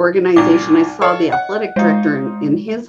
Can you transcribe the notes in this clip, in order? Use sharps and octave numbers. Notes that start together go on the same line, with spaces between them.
C2 A#2 D#4 D6
A4 C#5 D#5 F5
F#5
G#3 D#4 F4 C5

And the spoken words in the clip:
organization, I saw the athletic director in, in his